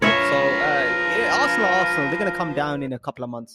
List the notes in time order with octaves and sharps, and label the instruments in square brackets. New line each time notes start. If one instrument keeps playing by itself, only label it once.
[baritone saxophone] F3 [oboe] A#4 [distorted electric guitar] B4 F5 [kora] C#5 E5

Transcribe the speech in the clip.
So uh, yeah, Arsenal, Arsenal, they're gonna come down in a couple of months.